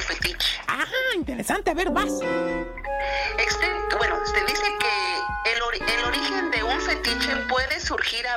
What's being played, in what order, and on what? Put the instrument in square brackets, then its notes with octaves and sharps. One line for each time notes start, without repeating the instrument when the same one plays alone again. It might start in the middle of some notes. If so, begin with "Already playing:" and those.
[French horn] G2 [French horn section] C#4 F#4 C5 [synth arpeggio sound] D4
[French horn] F3 [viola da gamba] C4 E4 B4 [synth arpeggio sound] E6
[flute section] C#5 G#5
[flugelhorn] G#4 [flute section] A4
[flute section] G#5 C6 F#6
[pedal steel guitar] D4 B4 [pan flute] F4 [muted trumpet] G#4
[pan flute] C#4 [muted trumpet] G#4
[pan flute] F#4 [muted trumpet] A4
[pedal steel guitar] A#3 [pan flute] C4 [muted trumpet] B4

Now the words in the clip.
fetiche. Ajá, interesante. A ver, vas. Este, bueno, te dice que el, ori- el origen de un fetiche puede surgir a